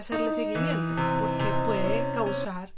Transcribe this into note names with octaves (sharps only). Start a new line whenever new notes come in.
D#4
E3
C3
C3
C#4
C#4